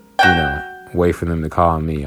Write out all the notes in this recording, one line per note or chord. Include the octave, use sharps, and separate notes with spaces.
F#4 F#5 G5